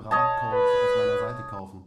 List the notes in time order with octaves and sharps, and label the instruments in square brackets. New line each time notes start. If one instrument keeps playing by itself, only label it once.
[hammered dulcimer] C#5 D#5 A5
[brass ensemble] B4